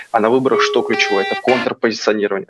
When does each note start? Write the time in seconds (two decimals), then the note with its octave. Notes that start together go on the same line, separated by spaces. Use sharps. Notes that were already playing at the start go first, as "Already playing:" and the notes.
0.54 G#4
0.94 G4
1.49 D4 F4 D7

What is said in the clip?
А на выборах что ключевое? Это контрпозиционирование.